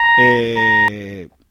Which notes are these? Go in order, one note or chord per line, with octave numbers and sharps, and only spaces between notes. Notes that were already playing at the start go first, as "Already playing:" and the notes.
Already playing: A#5
A#5